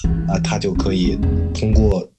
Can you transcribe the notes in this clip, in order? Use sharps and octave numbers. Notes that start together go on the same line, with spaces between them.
E3
C#4 E4
G#3
E2
A1 D2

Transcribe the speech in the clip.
啊，他就可以通过。